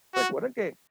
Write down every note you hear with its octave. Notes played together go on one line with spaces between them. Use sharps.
F#4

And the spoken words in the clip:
Recuerden que